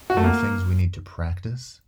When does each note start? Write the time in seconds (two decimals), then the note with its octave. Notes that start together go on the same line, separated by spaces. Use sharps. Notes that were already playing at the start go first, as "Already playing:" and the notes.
0.10 F#4
0.17 A3
0.24 A#3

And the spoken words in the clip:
they're things we need to practice.